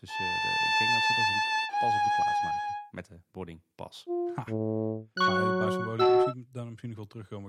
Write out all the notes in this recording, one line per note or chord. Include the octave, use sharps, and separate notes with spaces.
A5
G#5
F4
A2
F#3 C#6 F#6
F#4 D#5 A5 E6